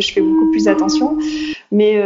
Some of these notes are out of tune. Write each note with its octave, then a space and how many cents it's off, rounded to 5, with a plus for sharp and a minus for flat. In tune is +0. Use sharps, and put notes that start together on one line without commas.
D#4 +45
D#4 -25